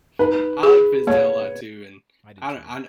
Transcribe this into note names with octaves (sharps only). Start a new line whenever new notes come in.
D#4 B4
G#4
A#3 C#5